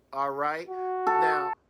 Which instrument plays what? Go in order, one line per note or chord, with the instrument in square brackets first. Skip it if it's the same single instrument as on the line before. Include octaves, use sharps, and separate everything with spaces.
[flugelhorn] F#4
[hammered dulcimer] A4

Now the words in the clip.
All right. Now,